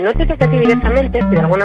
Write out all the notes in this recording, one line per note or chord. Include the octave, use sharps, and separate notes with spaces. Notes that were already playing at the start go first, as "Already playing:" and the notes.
D1
D#3
B3
B1
G3
E3